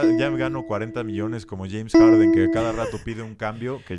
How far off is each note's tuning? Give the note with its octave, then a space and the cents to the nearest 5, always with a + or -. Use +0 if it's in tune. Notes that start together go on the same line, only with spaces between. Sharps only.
E4 -10
E4 +0